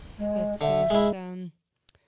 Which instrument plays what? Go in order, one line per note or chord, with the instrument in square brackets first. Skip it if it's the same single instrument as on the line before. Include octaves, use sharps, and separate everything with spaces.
[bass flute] G#3
[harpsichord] D3 [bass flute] E5
[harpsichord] G#3 E4